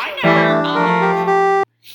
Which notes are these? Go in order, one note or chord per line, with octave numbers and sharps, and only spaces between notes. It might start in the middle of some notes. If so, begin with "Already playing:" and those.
E3 G3 A3
D4
F3 A3 A#4
G4
G4